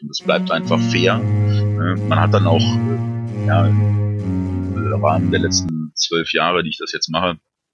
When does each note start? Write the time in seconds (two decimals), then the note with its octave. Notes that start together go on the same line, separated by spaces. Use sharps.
0.21 F#3
0.65 A#2
1.10 G#2
1.98 G#2
2.43 A#2
3.31 G#2
4.20 F#2
4.64 G#2
5.08 F#2